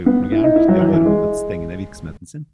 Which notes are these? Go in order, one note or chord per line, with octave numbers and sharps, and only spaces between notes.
B3
E4
D#4
E4
F#3
E3
E3
G#3